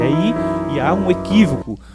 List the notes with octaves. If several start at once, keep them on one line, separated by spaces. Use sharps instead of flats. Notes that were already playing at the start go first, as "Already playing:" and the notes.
Already playing: E3 D#4
E4
F#2 E4
F#2
F#2